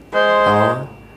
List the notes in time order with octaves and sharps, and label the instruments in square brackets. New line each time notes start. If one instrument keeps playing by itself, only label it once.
[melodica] G#3 [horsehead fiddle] C5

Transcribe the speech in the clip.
Đó.